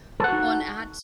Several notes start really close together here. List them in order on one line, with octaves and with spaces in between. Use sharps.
A4 F#5 F#4 D#4